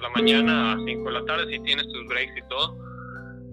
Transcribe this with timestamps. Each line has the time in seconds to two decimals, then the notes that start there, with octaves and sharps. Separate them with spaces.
0.16 A#3 A4